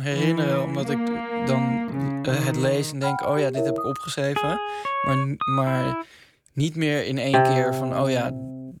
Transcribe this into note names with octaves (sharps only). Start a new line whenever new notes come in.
E3
A#3
C#3
D#3
F#5 G5 B5 F6
G4
E4 A#4 C#5 E5
D#6
G#4
C#5
D#6
E4
C3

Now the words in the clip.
herinneren, omdat ik dan eh, het lees en denk: oh ja, dit heb ik opgeschreven. Maar, maar niet meer in één keer van: oh ja,